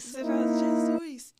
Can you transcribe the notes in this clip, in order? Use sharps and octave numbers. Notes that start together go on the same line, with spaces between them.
A#3 D#4 E4